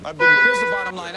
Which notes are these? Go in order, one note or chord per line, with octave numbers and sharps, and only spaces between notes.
B4